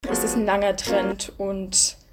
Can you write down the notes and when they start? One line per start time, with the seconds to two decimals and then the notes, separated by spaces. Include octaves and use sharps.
0.07 F3 G#3 B3 F#4 C#5
0.87 F#3 A#3 C#4 F4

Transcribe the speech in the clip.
Ist es ein langer Trend und